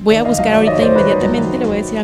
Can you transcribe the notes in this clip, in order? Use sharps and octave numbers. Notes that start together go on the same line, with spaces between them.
D#3 D5 E5
D#3 D#5 F5
F#3 D#5 F5
D#3 D5 E5
D#3 C#5 D#5
D#3 C5 D5
D#3 B4 C#5
F#3
F#3
D#3